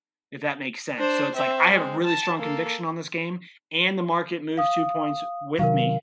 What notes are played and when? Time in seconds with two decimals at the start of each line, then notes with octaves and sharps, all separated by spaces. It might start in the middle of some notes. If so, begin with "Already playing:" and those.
0.98 D4 C5
1.35 C4 E5
1.73 G#3 C4
2.04 A5
2.38 A#3 A4
4.57 F5 D#6
5.59 C3 D#3 F#3 A#4 F5